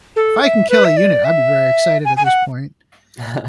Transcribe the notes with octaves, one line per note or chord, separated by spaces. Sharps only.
A4
E5
B4
E5
D5
E5
G#5
G#5
F#5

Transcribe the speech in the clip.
If I can kill a unit, I'd be very excited at this point.